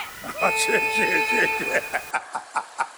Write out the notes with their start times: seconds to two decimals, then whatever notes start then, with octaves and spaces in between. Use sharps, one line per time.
0.38 A4 D#7